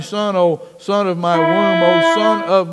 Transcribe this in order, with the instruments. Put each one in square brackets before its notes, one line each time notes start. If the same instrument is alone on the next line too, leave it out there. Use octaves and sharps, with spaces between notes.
[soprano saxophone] E4